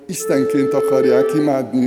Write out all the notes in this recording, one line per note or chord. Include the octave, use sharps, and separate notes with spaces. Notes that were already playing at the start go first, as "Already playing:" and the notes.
A4
A4
G4